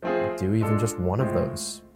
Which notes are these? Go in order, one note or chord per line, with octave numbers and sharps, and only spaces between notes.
F3 A3 C4 F4 G#4
G#3 D4 F4 A4
A2 G#3 C4 F4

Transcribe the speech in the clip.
do even just one of those.